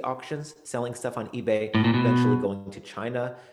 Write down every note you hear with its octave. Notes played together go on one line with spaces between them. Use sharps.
A2
A#2
B2